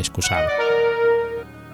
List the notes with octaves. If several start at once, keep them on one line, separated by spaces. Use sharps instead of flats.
F#5
D#5
D5
A#4